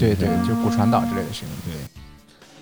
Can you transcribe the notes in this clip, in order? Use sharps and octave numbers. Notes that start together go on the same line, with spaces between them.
A#3